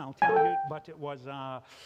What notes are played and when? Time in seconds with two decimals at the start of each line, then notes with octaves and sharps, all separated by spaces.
0.22 G#5
0.29 A4
0.36 G5